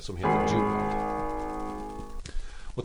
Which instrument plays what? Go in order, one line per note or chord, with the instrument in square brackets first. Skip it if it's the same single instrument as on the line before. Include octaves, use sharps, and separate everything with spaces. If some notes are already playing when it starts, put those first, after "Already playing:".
[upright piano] G#1 G#4 B5 C7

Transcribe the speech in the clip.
som heter Dual. Och